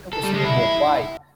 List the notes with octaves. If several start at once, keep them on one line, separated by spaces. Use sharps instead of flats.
A4
G3
G#3
E4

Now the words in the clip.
que eu estou sendo um bom pai?